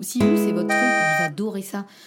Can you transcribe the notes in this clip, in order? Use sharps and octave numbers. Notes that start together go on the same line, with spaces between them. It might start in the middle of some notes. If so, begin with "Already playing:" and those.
G#3 B3 E4
D#5 G5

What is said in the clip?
Si vous c'est votre truc, vous adorez ça,